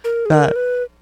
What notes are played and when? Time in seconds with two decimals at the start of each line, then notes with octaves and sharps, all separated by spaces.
0.04 A#4
0.26 G#4
0.30 A#4
0.56 B4